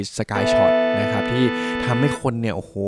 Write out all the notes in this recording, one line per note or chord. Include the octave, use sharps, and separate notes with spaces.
E3 B3 A4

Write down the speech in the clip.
Sky Shot นะครับ ที่ ทำให้คนเนี่ย โอ้โห